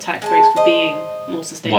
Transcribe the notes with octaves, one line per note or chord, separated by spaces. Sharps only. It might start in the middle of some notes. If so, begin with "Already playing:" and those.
G#3 G#5 A5
C5 D#5